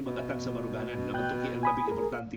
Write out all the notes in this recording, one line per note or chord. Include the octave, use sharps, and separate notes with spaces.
B2
G5 F#6 G6
G#5 B5 D#6
G#4 A#4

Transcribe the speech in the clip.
magatang sa baruganan na matuki ang labing importante